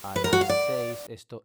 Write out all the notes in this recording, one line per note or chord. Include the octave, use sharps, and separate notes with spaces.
B4
A#4
F#4
F5
D5